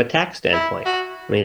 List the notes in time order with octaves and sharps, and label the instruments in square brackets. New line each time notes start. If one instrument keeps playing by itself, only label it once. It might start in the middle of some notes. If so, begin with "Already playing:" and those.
[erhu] E4
F#4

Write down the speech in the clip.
a tax standpoint. I mean,